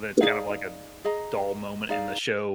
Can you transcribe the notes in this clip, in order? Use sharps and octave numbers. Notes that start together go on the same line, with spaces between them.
D#4 G#4 D5 F5
G#4 D#5 A#5
D#4 G#4 D5 F5